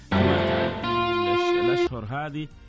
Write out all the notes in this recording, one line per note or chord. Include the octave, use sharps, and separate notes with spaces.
F#2 F3 G3 A3
F4